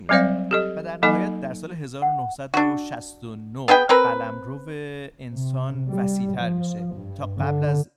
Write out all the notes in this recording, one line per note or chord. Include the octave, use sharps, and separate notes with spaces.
F#3 G3 C4 C5 D5 F5
G4 A4 D#5
F#3 A#3 D#4 A4 D#5 G#5
F#5
D4 F#4
B3 G#4 B4 G5
C4 A#4 B4
C3
G3
F3
G2
D3